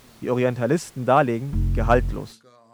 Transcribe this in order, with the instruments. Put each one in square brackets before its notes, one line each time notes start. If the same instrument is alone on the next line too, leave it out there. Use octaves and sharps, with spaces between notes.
[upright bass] F1 D#4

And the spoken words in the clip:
die Orientalisten darlegen, gehaltlos.